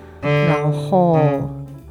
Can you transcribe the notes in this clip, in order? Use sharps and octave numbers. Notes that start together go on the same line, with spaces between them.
D3
C#3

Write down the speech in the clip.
然后